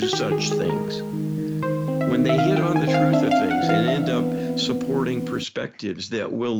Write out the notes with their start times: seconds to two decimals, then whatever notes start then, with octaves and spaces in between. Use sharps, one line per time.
0.02 F#4
0.13 D#3 G4
0.32 G#4
0.38 G#3
0.51 G#4
0.63 G#3
0.70 A#4
0.88 G#3
1.13 D#3
1.38 D#3
1.63 D#3 C5
1.88 C4
2.01 E5
2.14 D#3
2.29 E5
2.38 D#3 F5
2.56 G5
2.63 D#3
2.76 G#5
2.87 C4
2.94 F5
3.13 D4 E5
3.31 F5
3.38 D4
3.51 F#5
3.63 E3
3.69 F5
3.87 D4 E5
4.13 B3
4.38 B3
4.63 B3
4.87 E3
5.13 B3